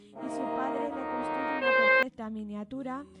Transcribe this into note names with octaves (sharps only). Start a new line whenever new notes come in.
C3 D#3 A#3 D#4
F2 D#3 F#3 A#3 D#4
A#2 G#3 C#4 C5